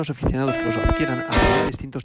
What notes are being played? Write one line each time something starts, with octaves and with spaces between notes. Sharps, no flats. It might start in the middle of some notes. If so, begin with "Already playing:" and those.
E4 E5
D#2 G#2 D3 D#3 G3 B3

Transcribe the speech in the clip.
los aficionados que los adquieran acceder a distintos